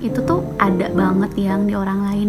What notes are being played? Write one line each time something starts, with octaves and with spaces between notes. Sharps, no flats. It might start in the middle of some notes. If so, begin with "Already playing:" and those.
D3 C4
D2
A3
F2
F3
F4
F2 D4